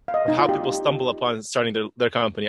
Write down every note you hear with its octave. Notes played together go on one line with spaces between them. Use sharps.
F5
D#5
D#4
F4
G4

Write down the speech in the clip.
of how people stumble upon starting their, their company.